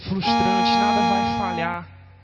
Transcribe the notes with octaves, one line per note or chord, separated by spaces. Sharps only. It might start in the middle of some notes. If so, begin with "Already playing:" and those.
A#3 G#5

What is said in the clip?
frustrante, nada vai falhar.